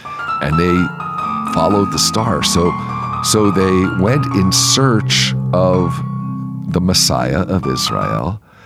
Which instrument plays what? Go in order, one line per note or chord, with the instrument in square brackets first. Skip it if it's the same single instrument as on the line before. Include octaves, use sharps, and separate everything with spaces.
[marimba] D3 [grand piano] D6
[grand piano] F6
[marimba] G#3 [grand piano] E6
[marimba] D3 [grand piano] E6
[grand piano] E6
[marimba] F3 [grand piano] F6
[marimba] G2 [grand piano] D#6
[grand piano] D#6
[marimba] A3 [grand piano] D6
[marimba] C4 [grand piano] D#6
[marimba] E3 [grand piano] D#6
[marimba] E2 [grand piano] D#6
[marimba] G3 [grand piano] C#6
[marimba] A#3 [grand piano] C#6
[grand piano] C#6
[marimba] B2 [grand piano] C6
[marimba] F2 [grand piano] D6
[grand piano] D6
[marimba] D#3 [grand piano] D#6
[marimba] F2 [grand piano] D6
[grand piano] D#6
D6
[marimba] C3 [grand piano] C#6
[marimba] B2 [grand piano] F6
[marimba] C#4 [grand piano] D#6
[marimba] B2 [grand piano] C#6
[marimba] G#3 [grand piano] D6
[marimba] C3
G3
C3
E3
[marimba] C3 [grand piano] C#6
[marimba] G3
C4
E3
E3
C4
D#4
G3
[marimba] F2 [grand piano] D6
[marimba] D#3 [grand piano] D#6
[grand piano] D6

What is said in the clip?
And they followed the stars. So, so they went in search of the Messiah of Israel.